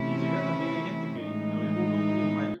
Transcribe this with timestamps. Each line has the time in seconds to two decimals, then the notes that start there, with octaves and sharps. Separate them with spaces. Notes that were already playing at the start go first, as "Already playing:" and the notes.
Already playing: C3 E3 A3 C#4 E4
1.24 A2 E3 G#3 D#4